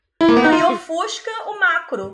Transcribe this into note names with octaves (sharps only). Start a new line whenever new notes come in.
E4
A#3
B3
D#4
F4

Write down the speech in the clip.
Não, e ofusca o macro.